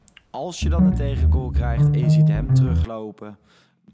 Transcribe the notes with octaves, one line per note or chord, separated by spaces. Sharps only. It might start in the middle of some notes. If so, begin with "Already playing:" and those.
D2
F#3
A#1
D#2
C#2
C2
D3
D#3
G1
C3
E2